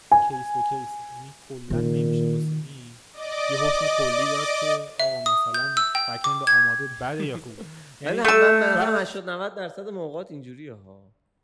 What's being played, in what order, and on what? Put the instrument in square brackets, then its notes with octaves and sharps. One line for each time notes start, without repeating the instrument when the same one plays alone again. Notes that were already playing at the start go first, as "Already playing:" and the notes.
[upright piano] G#5
[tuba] A#2 [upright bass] D#3
[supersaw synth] D5 D#5 D6
[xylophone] E5
D#6
G6
E6
G5
D6
G#6
[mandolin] A3 E6